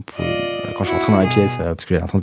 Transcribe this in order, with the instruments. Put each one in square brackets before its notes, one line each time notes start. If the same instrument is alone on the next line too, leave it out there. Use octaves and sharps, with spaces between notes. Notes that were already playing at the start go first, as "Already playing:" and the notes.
[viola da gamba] F4 D5 D#5
E4 F#4
B2 G#4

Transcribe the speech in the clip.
voilà, quand je suis rentré dans la pièce, euh, parce que j'ai un temps de